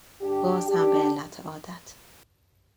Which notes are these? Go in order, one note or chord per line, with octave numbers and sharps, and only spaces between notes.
G2 D3 G3 D4 G4
D4 G4